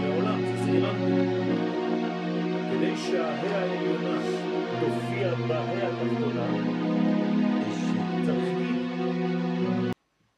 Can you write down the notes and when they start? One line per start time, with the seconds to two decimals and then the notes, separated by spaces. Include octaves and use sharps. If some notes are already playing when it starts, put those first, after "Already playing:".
Already playing: A#2 F#3 C#4 F#4
1.43 F3 A#3 D#4 F#4
3.06 F3 A#3 D#4 F#4
4.69 B2 A#3 F4
6.32 F3 G#3 B3 D#4
7.96 F3 B3 F#4
9.58 A#2 F#3 B3